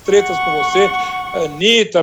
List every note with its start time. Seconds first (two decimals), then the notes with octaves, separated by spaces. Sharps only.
0.11 F#5 C#6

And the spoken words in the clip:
tretas com você. Anitta,